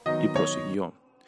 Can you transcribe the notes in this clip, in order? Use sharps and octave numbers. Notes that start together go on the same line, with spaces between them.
D#3 F#3 B3 D#4 D#5
C#5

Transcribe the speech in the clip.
y prosiguió.